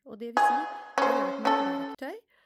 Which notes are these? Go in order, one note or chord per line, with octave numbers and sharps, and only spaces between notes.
G#4
C#4 C5
C#4 A4